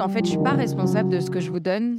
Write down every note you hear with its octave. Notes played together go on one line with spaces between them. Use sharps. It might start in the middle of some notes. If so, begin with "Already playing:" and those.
Already playing: G3
F3
D#3
D3
C#3
F#3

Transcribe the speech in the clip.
En fait, je suis pas responsable de ce que je vous donne.